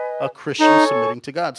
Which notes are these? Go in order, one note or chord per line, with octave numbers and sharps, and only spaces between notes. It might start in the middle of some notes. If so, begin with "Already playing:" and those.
Already playing: B4 D#5 G#5
D#4 A4 C#5 G#5 C#6